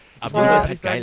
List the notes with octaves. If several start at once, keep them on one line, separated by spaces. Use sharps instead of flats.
F#3 G#3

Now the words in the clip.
Aber ich die muss Nummer ist halt ehrlich geil.